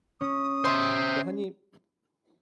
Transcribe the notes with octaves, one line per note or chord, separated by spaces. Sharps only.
C#4 D#6
C5 D#5 E5 G#5 C6